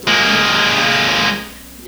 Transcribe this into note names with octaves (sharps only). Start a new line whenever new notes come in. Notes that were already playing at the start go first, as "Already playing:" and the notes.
G#3 A#3